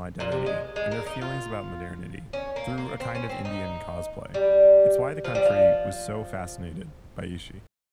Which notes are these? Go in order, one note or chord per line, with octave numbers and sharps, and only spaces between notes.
A#2
C3
G#3
G#3
A#3
D#4
F4
C#4
A#3
A#3
C4
C#4
C4
D#4
G3
F3
G3
F3